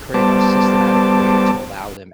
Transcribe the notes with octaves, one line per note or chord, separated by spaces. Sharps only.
G3 B3 C5 A5 D6